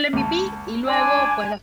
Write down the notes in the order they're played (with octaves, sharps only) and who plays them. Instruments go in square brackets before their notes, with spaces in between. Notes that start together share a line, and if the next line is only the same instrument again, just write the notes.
[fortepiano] C#2 A5
[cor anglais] D4 [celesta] D5 C6 [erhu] G#5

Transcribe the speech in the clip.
el MVP y luego pues las